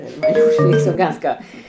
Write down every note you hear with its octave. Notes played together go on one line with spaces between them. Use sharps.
D#5
A#4
D3
A4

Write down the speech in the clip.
Eller man gjorde liksom ganska,